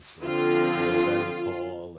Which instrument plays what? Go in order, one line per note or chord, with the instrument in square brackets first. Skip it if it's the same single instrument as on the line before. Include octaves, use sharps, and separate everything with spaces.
[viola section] D3 F3 C4 F4